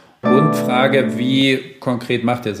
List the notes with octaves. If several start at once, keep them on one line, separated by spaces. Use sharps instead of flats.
B2 A3 D4 D5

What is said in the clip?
Und Frage, wie konkret macht ihr es?